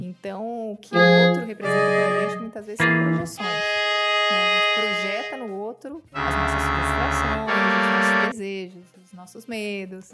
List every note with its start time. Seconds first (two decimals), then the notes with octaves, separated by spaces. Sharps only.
0.94 F3 G#4
1.64 C#3 F#3 G#4 D5 D#5
2.80 E3 A#3 F4 G#4
3.39 G#4 D#5
6.14 D2 C#3 E5
7.47 G3 A3 A#3 C#5 D5